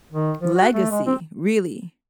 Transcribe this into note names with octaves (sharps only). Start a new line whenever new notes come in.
D#3
F3
F#4
A3
G#3
C4